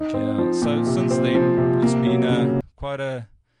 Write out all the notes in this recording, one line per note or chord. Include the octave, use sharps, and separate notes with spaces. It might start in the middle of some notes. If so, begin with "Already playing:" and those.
Already playing: D#4
C4
F3
A#2
C3
C4
F3
C3
A#3
F#3
C#3